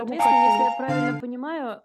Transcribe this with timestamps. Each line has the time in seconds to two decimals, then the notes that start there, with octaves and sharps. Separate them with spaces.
0.19 F5 G#5 A#5
0.88 D3 F5